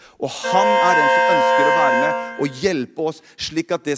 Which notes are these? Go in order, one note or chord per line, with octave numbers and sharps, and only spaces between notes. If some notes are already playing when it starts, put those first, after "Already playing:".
A#3 C5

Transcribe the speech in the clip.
Og han er den som ønsker å være med og hjelpe oss, slik at det